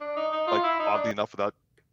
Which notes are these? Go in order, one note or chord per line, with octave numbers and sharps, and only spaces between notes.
D4
D#4
D#4
F4
E4
D#4
D4